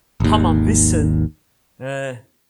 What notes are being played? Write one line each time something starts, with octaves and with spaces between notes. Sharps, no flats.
G#1 D#2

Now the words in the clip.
Haman wissen, äh,